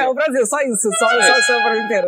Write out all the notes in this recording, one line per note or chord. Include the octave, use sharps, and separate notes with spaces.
E5
F5
F#5
G#5